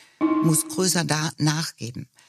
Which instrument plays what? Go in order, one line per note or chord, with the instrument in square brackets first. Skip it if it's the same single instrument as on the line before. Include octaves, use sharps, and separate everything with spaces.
[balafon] D#4 E4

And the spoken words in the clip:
Muss größer da nachgeben.